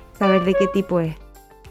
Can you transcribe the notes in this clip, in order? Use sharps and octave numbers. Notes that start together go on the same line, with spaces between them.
D5
C#5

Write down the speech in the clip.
saber de qué tipo es?